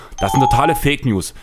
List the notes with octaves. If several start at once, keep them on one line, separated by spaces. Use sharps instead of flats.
G5
A5
G#5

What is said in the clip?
das sind totale Fake News.